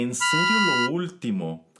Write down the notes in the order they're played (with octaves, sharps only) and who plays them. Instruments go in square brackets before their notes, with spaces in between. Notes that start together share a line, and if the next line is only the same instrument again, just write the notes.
[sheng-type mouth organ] B5 F6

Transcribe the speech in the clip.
¿en serio lo último